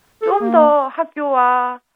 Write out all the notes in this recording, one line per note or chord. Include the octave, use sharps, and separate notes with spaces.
A4
G#4
A#3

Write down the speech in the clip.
좀 더 학교와